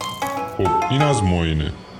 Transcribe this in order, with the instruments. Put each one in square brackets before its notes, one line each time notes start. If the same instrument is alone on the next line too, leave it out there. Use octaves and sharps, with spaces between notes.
[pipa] C6
C#4
E3
A4
F4
G#4